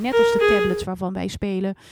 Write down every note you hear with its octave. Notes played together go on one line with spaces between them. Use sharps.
A#4
G#4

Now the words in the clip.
Net als de tablets waarvan wij spelen.